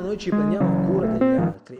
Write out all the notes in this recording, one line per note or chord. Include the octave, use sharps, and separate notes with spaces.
G#3
C#3 E3 F#3
B1 A3
C4
A1 G#2 D#3 F3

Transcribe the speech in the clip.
noi ci prendiamo cura degli altri,